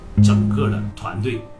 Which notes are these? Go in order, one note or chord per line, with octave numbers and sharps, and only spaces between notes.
G#2